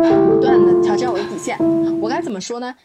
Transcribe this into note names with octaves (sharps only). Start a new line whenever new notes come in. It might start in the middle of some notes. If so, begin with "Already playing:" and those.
Already playing: E4
G4
A4
F4
E4